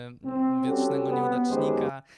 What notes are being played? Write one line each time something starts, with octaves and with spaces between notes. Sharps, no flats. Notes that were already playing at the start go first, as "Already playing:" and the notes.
C4
G3 C#4 F#4 G4 A4
B3
F#2 D#3 G#3 G4 C5